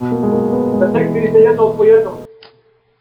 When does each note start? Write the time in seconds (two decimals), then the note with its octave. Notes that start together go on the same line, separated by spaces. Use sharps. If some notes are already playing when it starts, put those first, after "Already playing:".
Already playing: B2
0.12 A#3
0.23 G#3
0.32 A#3
0.53 B3
0.73 G#3
0.94 E3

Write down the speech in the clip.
da tekfirite jednog po jednom.